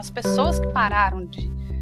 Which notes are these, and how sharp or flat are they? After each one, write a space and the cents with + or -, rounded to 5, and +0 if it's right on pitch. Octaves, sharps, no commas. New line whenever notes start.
G3 -10 B4 +15